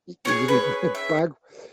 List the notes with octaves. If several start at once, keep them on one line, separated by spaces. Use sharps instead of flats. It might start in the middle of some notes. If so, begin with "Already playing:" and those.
C#4 E4 G#4 C#5
B4
E5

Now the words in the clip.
evidentemente pago,